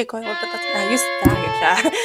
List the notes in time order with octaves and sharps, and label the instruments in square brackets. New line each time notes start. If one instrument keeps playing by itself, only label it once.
[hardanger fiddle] F4
[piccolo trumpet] C#5
[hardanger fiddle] A4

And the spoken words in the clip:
1 2 3 4 5 9 заа гэлээ.